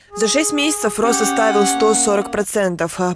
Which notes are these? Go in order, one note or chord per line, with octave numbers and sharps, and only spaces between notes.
G#4
C#4 G4 F#5
A#3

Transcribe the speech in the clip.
За 6 месяцев рост составил 140%.